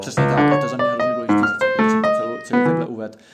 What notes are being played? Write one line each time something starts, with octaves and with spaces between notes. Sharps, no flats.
C#2
D3
C#5
D5
D#5
G#2
F6
C5
A3
D#5
B3
E3